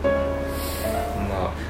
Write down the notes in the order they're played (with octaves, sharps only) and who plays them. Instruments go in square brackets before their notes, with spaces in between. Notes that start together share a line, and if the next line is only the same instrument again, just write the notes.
[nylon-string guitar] C#3 F3 G#3 C#4 E4 [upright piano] C#5
[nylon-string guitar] E3 A3 D4 [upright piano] E5
[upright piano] F5